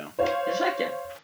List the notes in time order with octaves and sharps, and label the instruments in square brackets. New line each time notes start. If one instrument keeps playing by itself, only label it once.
[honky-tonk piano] C5 C#5 F5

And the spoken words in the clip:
Är du säker?